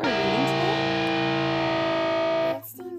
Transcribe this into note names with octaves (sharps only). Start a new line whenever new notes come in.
E4 A#4